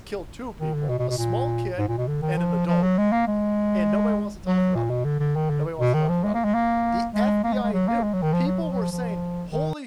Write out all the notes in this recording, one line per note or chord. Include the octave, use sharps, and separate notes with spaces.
D#3
D3
B2
B2
B2
A#2
G#2
A#2
B2
D3
D#3
F3
F3
F#3
G#3
A#3
G#3
F#3
A#2
B2
D3
D3
D#3
D3
B2
D#3
F3
G#3
A#3
G#3
A#3
G#3
A#3
G#3
G#3
F#3
A#3
G#3
F#3
D#3
F3
F#3
F3
F#3
F3
F3
D#3